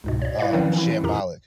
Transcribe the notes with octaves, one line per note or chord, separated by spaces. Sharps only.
C#2 G#2 B2
C#5 D5
E4 B4 C#5 D5 F5 F#5
D#3 F3 F#3 C4 C#4 B4
E3 C4 E4
F2 A#2 G4 A#4 A#5